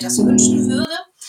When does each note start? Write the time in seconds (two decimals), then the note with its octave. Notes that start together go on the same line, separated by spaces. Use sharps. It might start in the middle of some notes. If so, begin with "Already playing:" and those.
Already playing: B2
0.17 B2 G#3 B3 D4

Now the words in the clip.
das wünschen würde.